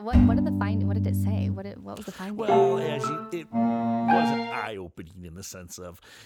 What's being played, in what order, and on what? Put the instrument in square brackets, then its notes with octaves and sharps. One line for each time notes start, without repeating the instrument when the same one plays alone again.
[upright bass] G2 B3
[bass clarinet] C3 [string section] A3 [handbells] G4 F5 A5
[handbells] E6
[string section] A#2 [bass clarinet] A#3
[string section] A#4 F5 [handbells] G5 G#5 G6